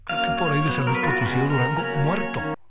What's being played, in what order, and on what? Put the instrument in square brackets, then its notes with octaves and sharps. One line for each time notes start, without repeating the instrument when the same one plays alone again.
[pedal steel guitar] F#3 A#3 C#4 F5
C#5
F#3 B3
A#4
B4
F4
F#4
C#3 G#3 B3 F#4
A#4
F#3 A#3 C#4
C#5
D#3 A#3 C#4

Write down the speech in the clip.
Creo que por ahí de San Luis Potosí o Durango, muerto.